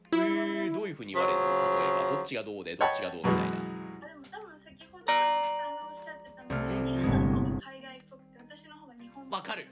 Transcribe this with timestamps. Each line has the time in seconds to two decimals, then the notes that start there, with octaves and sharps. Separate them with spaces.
0.12 E4
1.14 C#3 F3 F#3
2.81 C#5 D#5 F#5 G5 A5 B5
3.24 F#2 B2 E3 G#3
5.08 D5 A#5
6.50 C2 A3 F6
7.03 G1 A2 G#3 B3